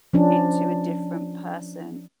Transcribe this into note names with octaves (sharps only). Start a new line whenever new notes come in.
F3 C#4 D4